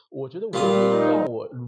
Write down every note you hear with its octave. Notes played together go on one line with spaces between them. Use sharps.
A#2 G3 F4 D#6
D#4